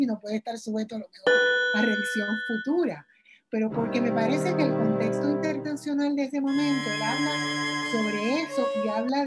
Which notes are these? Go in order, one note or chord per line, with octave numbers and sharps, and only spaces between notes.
B4 F#6 A6 G7
B2 D#3 G3 C4 E4
D3 C6 G#6
C#5